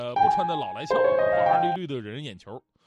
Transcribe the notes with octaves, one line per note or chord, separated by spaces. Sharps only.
G5
G#5
C5
C#5
D#5
F5
G5